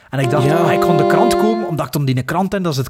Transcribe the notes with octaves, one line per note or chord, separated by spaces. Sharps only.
G3 F4